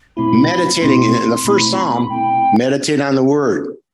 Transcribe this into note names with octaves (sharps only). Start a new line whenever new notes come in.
B2 A3 C4 E4 B5
B5
B2 A3 C4 E4 C6
B2 A3 C4 E4 B5
B2 A3 C4 E4 G5